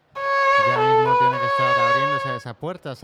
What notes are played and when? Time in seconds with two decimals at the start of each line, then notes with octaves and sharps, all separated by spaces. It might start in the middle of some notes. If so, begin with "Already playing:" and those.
0.21 C#5
0.79 A4
1.08 B4
1.37 C#5